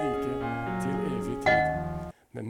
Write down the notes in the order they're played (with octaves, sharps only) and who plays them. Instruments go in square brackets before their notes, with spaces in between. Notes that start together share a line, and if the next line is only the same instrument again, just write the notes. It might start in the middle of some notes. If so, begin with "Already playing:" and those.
Already playing: [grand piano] G#4 [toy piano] D#5 F#5
[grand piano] C#4
A#2
F#3
G#4
C#4
[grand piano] D#2 [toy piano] D#5 F#5
[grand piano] F3